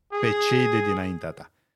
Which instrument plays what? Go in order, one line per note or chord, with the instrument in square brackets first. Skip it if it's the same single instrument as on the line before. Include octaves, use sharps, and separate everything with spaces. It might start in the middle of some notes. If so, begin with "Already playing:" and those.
[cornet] G#4